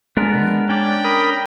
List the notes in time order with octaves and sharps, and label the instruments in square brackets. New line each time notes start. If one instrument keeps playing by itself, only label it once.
[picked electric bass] G#3 [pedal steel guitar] B3 D4 A#4
[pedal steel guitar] C#4 D4 D5 [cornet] G5
[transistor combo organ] A#4 B5 D#6